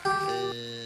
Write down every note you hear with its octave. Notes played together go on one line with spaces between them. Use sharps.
G4